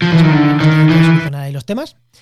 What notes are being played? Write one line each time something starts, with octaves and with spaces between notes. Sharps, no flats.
F3
E3
D#3
D3
D#3
E3